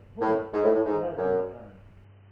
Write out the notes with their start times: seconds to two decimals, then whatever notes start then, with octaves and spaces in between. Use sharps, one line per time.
0.21 A2
0.54 G#2
0.64 A2
0.75 A2
0.86 G#2
1.18 F#2